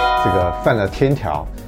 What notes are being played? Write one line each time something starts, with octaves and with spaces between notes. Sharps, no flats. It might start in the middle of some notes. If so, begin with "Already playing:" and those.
Already playing: F#4 B4 D#5 F5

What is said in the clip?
这个犯了天条，